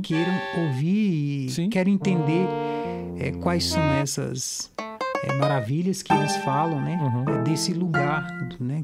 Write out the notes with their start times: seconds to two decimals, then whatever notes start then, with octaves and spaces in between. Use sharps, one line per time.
0.12 G4 C#5 A5
2.02 D3 A#3
2.85 F2
3.71 D#4
4.78 A3
5.01 C5
5.15 C#5
5.29 C#5
5.42 D#5
6.10 G3 G#3 G5 A5
7.27 E3 G#3 A4
7.94 F3 F4 F6 B6